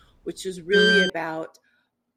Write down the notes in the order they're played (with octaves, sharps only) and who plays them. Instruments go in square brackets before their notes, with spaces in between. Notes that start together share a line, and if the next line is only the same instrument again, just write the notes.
[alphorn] F#3 [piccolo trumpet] G6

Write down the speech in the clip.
which is really about